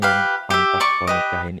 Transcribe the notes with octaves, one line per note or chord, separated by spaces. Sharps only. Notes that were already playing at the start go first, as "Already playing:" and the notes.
G4 B4 F5
G4 E5
D5 C#6 D6
G4 B4 D#5